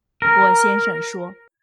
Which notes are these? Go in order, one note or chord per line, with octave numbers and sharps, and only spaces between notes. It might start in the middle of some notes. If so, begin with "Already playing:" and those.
A#4